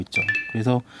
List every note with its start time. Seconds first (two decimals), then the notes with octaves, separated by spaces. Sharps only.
0.16 D7
0.22 E7
0.28 A6
0.35 E7